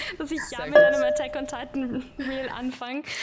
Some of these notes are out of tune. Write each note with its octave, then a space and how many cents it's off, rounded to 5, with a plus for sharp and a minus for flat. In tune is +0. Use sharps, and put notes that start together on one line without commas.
D5 +35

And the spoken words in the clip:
dass ich Sehr ja mit gut. einem Attack on Titan Reel anfange.